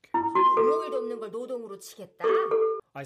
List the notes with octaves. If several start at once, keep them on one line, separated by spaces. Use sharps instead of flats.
E4
F#4
A4
A4
G4
A4